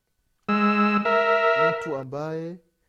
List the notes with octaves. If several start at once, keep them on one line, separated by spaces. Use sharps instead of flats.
G#3 E6
A#4 E5